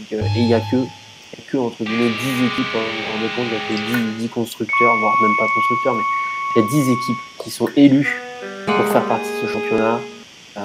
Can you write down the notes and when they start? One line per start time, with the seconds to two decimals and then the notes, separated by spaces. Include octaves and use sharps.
0.21 G#2 G#5 A5
1.87 G#3 G4
4.69 C#6 C#7
8.04 B3
8.42 G3
8.67 G#3 A#3 F#5
9.10 G#4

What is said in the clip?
et il n'y a que, que, entre guillemets, 10 équipes. Hein, vous rendez compte, il n'y a que 10, 10, constructeurs, voire même pas constructeurs, mais il y a 10 équipes qui sont élues pour faire partie de ce championnat.